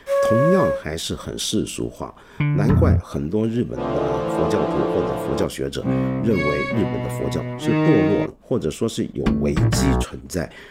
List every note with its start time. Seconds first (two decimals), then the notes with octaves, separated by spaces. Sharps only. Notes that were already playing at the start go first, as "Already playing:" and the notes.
0.08 C#5
2.40 D3
2.69 D#1 B1 F2
3.75 A2 D3 E3 F3
5.83 C2
6.32 C#5
6.76 B2
7.62 D#3
9.26 D2 A3
9.56 A#1 E4
9.72 B1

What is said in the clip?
同样还是很世俗化。难怪很多日本的佛教徒或者佛教学者认为日本的佛教是堕落了，或者说是有危机存在。